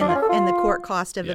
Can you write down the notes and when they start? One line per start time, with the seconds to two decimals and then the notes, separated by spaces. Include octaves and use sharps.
0.01 D4
0.08 F4
0.15 C#4
0.22 A4
0.29 F4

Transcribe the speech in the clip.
and of the and the court cost of yeah.